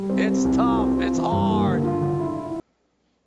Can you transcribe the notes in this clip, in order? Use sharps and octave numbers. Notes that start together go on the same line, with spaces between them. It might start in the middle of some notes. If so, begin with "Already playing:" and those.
Already playing: G3
C4
C4
C2
F4
C4
F4
E3
G2
A#3
D3
F4
D3
E4
E4